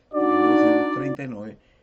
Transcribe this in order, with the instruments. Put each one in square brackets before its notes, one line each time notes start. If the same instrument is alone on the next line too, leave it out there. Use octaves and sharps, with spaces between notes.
[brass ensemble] D4 F#4 D5 [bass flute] D#4